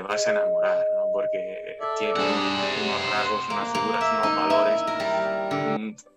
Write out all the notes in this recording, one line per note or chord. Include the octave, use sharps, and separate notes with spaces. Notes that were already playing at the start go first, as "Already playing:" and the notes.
G#4 D#5
A4 D5 E5
G3 D4 G#4 C5 F#5
C3
A#3
A#3
E5
D#4
E4
A#4
G3
D3